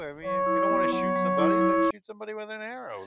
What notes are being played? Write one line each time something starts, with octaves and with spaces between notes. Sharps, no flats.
F#3 C#5
E4
B3
F#3 C#5
F#3
E4
E4